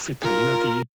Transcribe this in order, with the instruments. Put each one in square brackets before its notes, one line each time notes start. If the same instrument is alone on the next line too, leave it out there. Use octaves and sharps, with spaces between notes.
[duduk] F4 [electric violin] A#4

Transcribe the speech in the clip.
für Trainer, die,